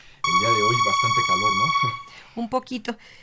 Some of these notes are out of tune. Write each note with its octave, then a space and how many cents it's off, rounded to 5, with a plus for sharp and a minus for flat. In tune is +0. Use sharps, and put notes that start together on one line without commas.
C#6 +15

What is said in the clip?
El día de hoy bastante calor, ¿no? Un poquito.